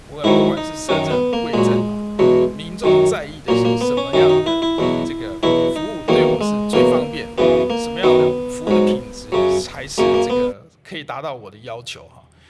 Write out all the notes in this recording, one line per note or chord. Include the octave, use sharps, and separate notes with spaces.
G#2 D#3 F#3 E4
D#4
F#2 D#3 F#3 C#4
B3
A#3
A#2 F#3 G#3
E2 B2 F#3
F#2 D#3 F#3
A#2 F#3 A#3
A#3
B3
C#4
F#2 D#3 F#3 C#4
D#4
E4
E4
E2 B2 F#3
E2 B2 F#3 E4
D#4
E2 D#3 F#3 A#3
G#3
E2 B2 F#3 A#3
F#2 C#3 E3 B3
A#3
F#2 D#3 F#3 B3
G#2 F#3
F#2 C#3 F#3
F#2 C#3 F#3 A#3
A#3
B3